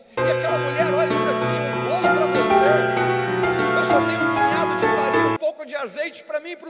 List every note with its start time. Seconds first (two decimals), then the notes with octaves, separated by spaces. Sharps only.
0.17 B2 C5
0.48 B2
0.80 F#3
1.10 A3
1.41 B2
1.73 B2
2.03 F#3 F4 F5
2.35 A3
2.50 G4 G5
2.65 B2
2.96 B2 F#4 F#5
3.28 F#3
3.43 F4 F5
3.59 A3
3.90 A2 F4 F5
4.21 A2
4.36 G#4 G#5
4.52 F#3
4.82 A3 A4 A5
5.13 A2 A4 A5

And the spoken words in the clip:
E aquela mulher olha e diz assim: Um bolo para você. Eu só tenho um punhado de farinha, um pouco de azeite para mim e para